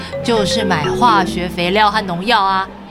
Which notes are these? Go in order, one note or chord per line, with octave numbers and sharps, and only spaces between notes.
C#3 C#5
G#3
C5
F#2
C5
C4 A4
C#3
F#4
G#3
F#3 E4
A3